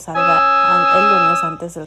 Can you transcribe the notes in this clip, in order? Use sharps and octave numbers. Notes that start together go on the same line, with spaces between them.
C#4 G#5 D#6 E6